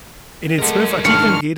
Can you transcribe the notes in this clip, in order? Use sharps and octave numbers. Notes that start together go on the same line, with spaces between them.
G#3 A3 A#4 F#5
G#2 D#3 D4 C#6 F6 C#7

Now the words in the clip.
In den zwölf Artikeln geht